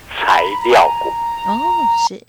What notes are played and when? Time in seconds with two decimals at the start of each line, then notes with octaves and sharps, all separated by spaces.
0.20 A#5
0.31 B5
0.51 B5
0.61 A#5
0.70 G#5
0.79 A#5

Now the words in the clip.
材料股。哦，是。